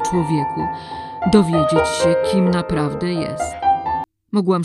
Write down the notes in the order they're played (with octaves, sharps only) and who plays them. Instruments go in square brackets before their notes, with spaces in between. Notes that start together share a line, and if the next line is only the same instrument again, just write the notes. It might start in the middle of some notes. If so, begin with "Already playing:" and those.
Already playing: [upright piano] A#4 A5
A#5
A5
A5
A5
F5
D#5
A#4
C5
A4
A#4
A4
A#4
D#5
F5
G5
A5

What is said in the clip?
człowieku, dowiedzieć się, kim naprawdę jest. Mogłam